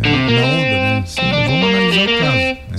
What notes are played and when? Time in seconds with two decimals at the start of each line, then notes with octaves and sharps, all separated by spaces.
0.05 D3
0.13 C3
0.28 A#3
0.43 C4
1.18 C4
1.32 D4
1.48 C4
1.62 A#3
1.92 G3
2.07 A#3
2.22 C4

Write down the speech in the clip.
na onda, né? Sim. Então, vamos analisar o caso. Né?